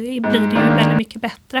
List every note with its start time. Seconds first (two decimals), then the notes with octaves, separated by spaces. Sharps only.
0.24 G#2
0.55 D#3 A#3 D4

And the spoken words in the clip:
blir det ju väldigt mycket bättre.